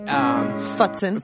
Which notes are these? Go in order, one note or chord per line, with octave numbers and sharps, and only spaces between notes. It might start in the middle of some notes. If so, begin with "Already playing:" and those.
Already playing: G#3
A2 C#4
G#3